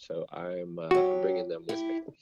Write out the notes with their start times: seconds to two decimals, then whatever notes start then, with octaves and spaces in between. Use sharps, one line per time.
0.91 F#3 F#4 G4
1.69 E4 G4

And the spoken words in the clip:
So I'm uh, I'm bringing them with me.